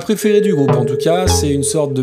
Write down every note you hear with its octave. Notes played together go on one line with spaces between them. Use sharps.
G#4 A4
B2 D3
F2 G#5